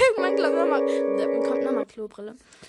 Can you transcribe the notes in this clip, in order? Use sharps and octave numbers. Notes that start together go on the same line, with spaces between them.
C#4 G#4 A#4 B4 C#5 D5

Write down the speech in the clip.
Irgendwann kommt nochmal, dann kommt nochmal Klobrille.